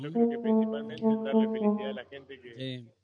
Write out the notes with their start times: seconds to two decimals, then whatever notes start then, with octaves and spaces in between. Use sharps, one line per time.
0.15 A#3
0.44 A3
1.03 A3
1.33 A3
1.61 G#3